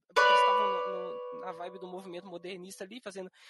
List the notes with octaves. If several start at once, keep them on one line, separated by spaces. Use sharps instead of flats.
B4 C#5 D5 B5